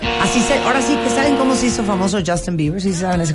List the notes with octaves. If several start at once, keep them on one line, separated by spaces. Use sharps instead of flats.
A#2 A#3 F#4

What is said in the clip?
Así se, ahora sí que saben cómo se hizo famoso Justin Bieber, sí saben ese